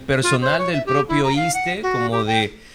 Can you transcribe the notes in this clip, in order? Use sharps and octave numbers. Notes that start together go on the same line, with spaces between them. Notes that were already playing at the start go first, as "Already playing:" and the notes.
F4
C5
C#5
E5
G4
E4
A#5
F5
F#5
F#4
G4
G5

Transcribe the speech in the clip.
personal del propio ISTE como de